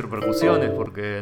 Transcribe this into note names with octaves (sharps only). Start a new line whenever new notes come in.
D#4 E4 A#4 C5 D5
G2 C#4 A4 D5 E5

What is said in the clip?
repercusiones porque